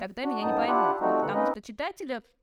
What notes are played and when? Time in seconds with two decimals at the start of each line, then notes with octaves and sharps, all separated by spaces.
0.23 D4 F#4
0.42 F#2 A2 B3 D#4 A5 D#6
0.67 D4 E4 F4 G4 F#5
1.01 F3 G3 A3 C4 D#4 F#4
1.22 A#2 D3 E3 B3 F#5
1.34 A#3 C4 C#4 D#4 B4 D#5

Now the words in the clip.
тогда меня не поймут. Ну, потому что читателя